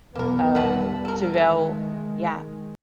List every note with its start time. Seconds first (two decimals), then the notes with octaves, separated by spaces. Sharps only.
0.16 B1 E2 A#3 B3 A#4
0.55 G3 B4 F#5 A5
1.05 A4 A#4
1.34 D#3 E3 G#3 A3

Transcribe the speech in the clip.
Um, terwijl, ja,